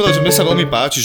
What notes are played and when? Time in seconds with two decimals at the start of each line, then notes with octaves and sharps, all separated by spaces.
0.06 D3 C#5
0.28 D3 A4
0.50 C#3 D4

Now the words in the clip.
povedať, že mne sa veľmi páči,